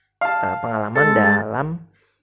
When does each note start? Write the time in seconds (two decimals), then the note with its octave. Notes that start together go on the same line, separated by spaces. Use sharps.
0.21 F5 A5
0.96 G#3 A4 A6